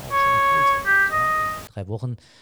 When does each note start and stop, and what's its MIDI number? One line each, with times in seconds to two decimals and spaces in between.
0.13 0.79 73
0.87 1.05 67
1.12 1.58 75